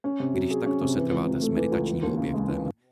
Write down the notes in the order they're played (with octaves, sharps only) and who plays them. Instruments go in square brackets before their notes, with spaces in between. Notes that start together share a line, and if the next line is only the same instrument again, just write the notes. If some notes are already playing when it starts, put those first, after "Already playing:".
[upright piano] C#4
C3
F#3
G#4
C#4
C3
E3
C#2
C3
A3
E3
C#2
E3
D#2
C#3
G#3
E3